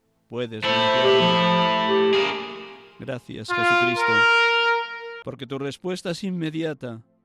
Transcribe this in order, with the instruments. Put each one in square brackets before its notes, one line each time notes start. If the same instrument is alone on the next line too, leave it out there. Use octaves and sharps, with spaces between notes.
[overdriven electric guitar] A3 E4 [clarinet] C5
[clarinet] G4
F3
G4
[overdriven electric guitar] A#3 G#4
[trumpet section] F4
A#4